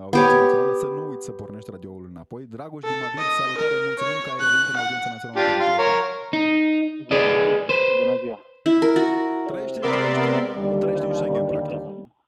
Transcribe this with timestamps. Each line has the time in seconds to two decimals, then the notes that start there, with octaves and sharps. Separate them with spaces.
0.13 B3 G4 C#5
2.84 A4
3.18 D#5
3.58 A#4
3.99 C#5
4.40 F#6
4.77 F#5
5.36 D4 F4 G4
5.60 F5 C6
5.79 A#4 C#5
6.33 D#4
7.11 G#4 B4 D5 D#5
7.69 B4 C5
8.66 E4
8.82 A#4
8.96 F#4
9.82 C3 B3 A#4 D5 E5 C6
10.57 D#2 D3 G3